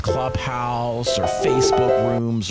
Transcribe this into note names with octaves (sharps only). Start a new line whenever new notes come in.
A4 C5
C5 E5
D#5 F#5
G4
A4
G4
A4
D#5 F#5
C5 E5